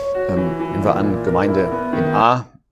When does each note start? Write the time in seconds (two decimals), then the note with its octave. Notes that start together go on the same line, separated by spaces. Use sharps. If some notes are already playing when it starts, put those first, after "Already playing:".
Already playing: C#5
0.14 F#4
0.36 E3
0.60 E3
0.82 A#2
1.03 A#2
1.27 A#4
1.48 E4
1.71 B3
1.93 D#3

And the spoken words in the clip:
ähm, nehmen wir an, Gemeinde in A